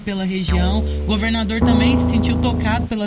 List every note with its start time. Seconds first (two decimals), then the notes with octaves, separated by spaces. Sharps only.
0.48 D2
1.61 A1 E2 B3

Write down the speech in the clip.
pela região, o governador também se sentiu tocado pela